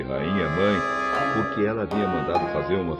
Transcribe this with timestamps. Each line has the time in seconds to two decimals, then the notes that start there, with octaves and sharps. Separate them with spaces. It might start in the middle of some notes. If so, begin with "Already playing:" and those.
0.18 G#4 D5 E5
1.13 E3 F#4 F5
1.91 C#3 D#4 F#4
2.35 G#3 G#5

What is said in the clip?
rainha-mãe porque ela havia mandado fazer uma